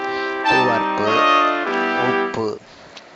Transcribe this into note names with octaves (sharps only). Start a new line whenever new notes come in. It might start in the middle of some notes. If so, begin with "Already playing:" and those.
Already playing: C4 E4 G4
G3 C4 D#4 G5 A5
A3 D4 F4 C#5 D#5
G3 B3 E4 G4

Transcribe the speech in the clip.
துவர்ப்பு உப்பு